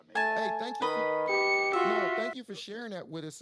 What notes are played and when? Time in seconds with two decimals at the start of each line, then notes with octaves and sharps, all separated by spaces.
0.15 A3 G#5 A5
0.82 D#3 B4 D#5 B5
1.29 G4 C#7
1.73 F4 F#4 E5